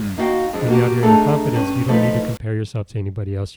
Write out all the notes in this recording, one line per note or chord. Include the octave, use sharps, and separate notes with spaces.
A#3 D#4 E4 F#4 F5 G5
F2 G#3 D4
A#3 F#4 G4
A3 D4 D#4 G#4 A4 A#5
G2 C#4
F3 A3 D#4 B4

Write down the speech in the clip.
Mm. When you have your inner confidence, you don't need to compare yourself to anybody else.